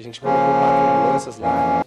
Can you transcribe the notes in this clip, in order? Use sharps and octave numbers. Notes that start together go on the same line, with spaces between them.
C#3 F3 A#3 C#4
F2 E3 A#3 C#4